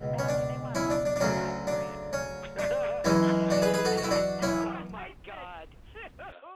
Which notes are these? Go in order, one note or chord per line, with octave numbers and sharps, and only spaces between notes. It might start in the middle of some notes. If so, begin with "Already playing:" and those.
Already playing: C#2 B2 G#3
C#4
D4
C#4 E4
D4
D4
D4
D2 C#3 F#3 C#4
D4
C#4
D4
F#2 E3 G#3 C#4 E4
D4 F#4
G#4 B4
G#4 B4
F#4 A4
F#4
E4
D4 F#4
C#4 E4